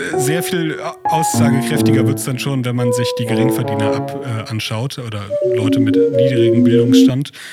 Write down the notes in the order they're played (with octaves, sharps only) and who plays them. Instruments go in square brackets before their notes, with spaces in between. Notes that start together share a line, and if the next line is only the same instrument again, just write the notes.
[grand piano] F#4
G#5
A#2
A2
[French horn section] B4
A2
C#3
[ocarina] D5
F#4
C#4
C#4
A#4
C#5
F4
B3
A#4
C4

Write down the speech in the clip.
sehr viel aussagekräftiger wird's dann schon, wenn man sich die Geringverdiener ab, äh, anschaut oder Leute mit niedrigem Bildungsstand.